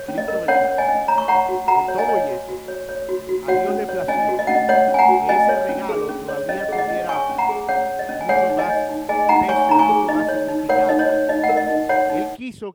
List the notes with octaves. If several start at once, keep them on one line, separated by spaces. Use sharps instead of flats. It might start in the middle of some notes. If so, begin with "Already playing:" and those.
Already playing: C#5
C#4
D#5
A#4
C#4 C#5 F#5
C#5
D#5 G#5
C#4
C#5 A#5
C#6
C#5 F#5 A#5
F#4
F#4 F#5 A#5
C#5
D#5 G#5
C#5
F#4
F#4
C#5
C#5
F#4
F#4
F#4 C#5 F#5
C#4
C#5
C#4 D#5 G#5
F#4
D#5
C#4 F#5
D#5
C#5 F#5
C#4
G#5
F#5 A#5
F#4
C#4 D#5 G#5
C#5
C#4
G#4
C#4
C#5
C#4 D#5
G#4 F#5
D#5
C#4
C#5 G#5 C#6
C#4
F#5 A#5
G#4
C#4 C#5 F#5
C#5
D#5
C#4
G#5
G#4 C#5 F#5
D#4
D#5 G#5
C#5
D#4
G#4 D#5 G#5
D#4 F#5 A#5
C#5 G#5 C#6
D#4 A#5
G#5 C#6
G#4
D#4 D#5
C#5
D#4
A#4 C#5 F#5
D#4 D#5
C#5
C#5
D#4 D#5
F#5
A#4
D#5
D#4
C#5 F#5
D#4